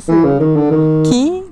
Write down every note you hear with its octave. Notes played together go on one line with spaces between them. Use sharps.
E3
C#3
D#3
D3
D#3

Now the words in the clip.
C'est qui?